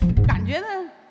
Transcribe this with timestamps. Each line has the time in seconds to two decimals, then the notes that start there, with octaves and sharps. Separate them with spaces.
0.02 F3
0.09 A2
0.17 G#2
0.24 A#2
0.31 F#2